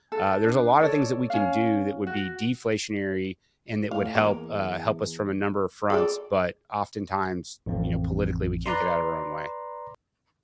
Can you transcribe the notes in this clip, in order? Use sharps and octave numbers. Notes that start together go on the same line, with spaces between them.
A4
D4
A4 C#5 D5
C#4 F5
F#4
A2 F5
E2 A#3 A#4
G#4 A4 D5
A1 F2
B4 D5 A#5 C6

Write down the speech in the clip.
Uh, there's a lot of things that we can do that would be deflationary and that would help uh, help us from a number of fronts. But oftentimes, you know, politically, we can't get out of our own way.